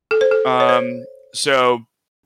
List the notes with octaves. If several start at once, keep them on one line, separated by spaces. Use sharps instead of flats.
A4
C5
A4
C#5
C5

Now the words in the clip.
Um, so